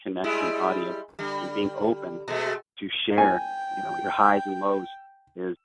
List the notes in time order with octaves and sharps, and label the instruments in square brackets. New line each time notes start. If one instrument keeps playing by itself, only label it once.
[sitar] G3 G#3 E4
D3 G3
B2 G#3 A3
[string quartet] G5 [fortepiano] G#5